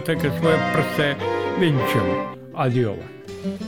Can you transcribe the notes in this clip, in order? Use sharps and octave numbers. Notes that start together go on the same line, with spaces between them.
E2 E3
B2 F#3 D#4 C5 D#5 F5
F4 G#4 A#4 B4
D3 G3 D4 G4 C5